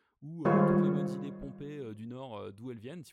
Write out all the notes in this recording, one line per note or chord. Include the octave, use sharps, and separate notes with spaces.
D#3 G3 G#3 F4 C5 C#5